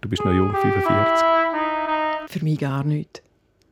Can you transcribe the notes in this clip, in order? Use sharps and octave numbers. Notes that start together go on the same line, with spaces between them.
G#4
G4
E4
D#4
D#4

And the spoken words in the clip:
Du bist noch jung, 45. Für mich gar nicht.